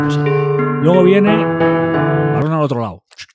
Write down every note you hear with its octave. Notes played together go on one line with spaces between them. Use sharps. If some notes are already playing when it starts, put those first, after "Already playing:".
Already playing: D3 D4
G#4
B3
G#4
E3 B4
E3 B4
D3 E5